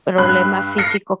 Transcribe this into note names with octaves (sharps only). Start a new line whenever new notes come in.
G2 B5 F#6
F6 A#6 C7 C#7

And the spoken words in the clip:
problema físico